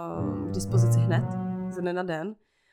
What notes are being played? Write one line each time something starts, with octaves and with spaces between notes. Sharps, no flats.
G2
A#2
F#3